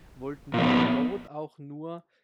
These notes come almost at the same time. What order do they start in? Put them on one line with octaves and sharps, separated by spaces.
A#2 F3 B3